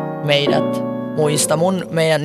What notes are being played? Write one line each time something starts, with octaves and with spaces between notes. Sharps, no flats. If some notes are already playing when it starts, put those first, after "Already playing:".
Already playing: D#3 F#3 A#3 C#4 D#5
B2 F#3 A3 D4 C#5
B4
A2 F#3 A#3 C5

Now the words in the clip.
meidät muista. Mun, meidän,